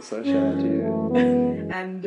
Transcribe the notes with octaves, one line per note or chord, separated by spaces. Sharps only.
F#2 E3 G#3 C#4
C#4
A3
B3